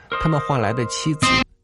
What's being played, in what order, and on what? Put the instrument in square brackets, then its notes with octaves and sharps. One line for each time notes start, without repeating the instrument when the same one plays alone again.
[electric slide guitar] A#4 C5 D#5
[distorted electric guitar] C4 [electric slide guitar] D#5